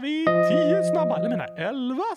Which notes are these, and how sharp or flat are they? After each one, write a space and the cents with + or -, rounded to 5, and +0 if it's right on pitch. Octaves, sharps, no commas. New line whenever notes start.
F3 -20 D#5 +0